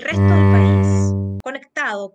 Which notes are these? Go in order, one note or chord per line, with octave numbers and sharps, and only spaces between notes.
G2